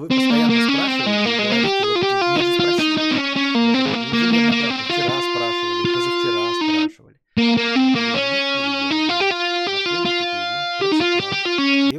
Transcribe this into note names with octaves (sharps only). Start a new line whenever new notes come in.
C4
A#3
A#3
C#4
C4
G#3
A#3
G#3
A#3
G4
G#4
F4
G4
F4
D#4
F4
F4
D#4
D#4
C4
C#4
C#4
A#3
C4
G#3
A#3
A#3
A#3
A#3
C4
F4
F4
F4
D#4
A#3
A#3
C4
A#3
C#4
D#4
F4
G4
F4
G4
F4
F4
G4
D#4
F4
G4
G4
F4
C#4